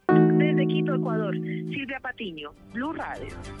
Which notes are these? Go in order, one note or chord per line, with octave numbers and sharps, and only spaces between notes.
E3 A3 D#4 F#4